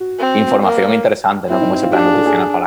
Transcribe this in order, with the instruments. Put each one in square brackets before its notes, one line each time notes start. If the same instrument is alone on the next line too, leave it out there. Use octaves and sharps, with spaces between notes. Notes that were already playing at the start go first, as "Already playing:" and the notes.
Already playing: [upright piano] F#4
[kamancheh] C4
A#3
[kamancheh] C4 [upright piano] E4
[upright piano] D#4
E4
F4
[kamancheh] D4 [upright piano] G4
[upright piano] G#4
A4
G#4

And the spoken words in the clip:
información interesante, ¿no? Como ese plan nutricional para